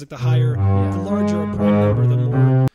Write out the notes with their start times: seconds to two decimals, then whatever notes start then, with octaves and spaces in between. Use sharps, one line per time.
0.18 B2
0.56 G2
1.09 G#3
1.58 G#2
1.95 B2
2.31 C3